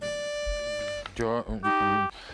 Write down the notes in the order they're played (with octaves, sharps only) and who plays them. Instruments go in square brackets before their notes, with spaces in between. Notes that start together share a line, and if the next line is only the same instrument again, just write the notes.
[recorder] D5
[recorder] D#4 [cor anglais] G4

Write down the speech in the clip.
Yo, mm,